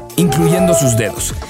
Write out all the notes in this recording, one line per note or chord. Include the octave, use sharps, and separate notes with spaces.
G#4
G5
G#4
E5